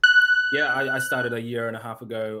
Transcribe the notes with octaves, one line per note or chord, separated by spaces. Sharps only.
F#6